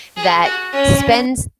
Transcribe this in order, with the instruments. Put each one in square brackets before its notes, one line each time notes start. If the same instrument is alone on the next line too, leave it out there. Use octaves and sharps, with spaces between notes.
[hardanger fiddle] G#4
F#4
C#4